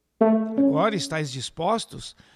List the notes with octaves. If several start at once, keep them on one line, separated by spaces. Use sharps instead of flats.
A3
C#4